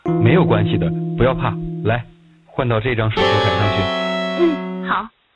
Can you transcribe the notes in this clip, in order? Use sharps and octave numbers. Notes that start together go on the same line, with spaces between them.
E3 D#4 F4
F#3 C4 G4 A4 D5 G#5
D5 E5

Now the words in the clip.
没有关系的，不要怕。来，换到这张手术台上去。嗯，好。